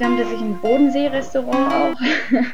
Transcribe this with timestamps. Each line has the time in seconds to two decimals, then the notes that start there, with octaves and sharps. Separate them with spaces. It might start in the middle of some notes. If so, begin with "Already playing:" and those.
0.03 F4
0.65 F5
1.52 C#4
1.70 E4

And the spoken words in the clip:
Wir haben tatsächlich ein Bodensee-Restaurant auch.